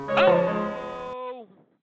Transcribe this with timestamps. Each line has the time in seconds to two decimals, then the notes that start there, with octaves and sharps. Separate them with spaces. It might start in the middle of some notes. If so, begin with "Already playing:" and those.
Already playing: C#3
0.08 G#3 C#5
0.27 F3
0.47 G#3